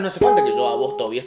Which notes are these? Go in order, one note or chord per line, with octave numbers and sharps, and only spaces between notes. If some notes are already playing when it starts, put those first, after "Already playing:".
G#4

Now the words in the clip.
no hace falta que yo a vos todavía